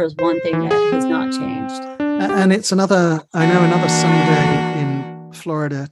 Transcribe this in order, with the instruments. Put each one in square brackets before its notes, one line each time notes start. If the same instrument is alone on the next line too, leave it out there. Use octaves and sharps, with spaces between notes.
[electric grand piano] C5
E3
G#4
C4
D4
G4
[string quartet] E3 A#3 D4 F#4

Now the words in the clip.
is one thing that has not changed. And it's another, I know, another sunny day in Florida